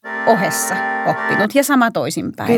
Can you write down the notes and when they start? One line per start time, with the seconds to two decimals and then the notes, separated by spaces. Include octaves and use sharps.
0.04 A3 C4 G4 A#4 D5
0.60 A3 C4 G4 A#4 D5
1.14 A3 C4 G4 A#4 D5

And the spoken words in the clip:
ohessa oppinut ja sama toisinpäin.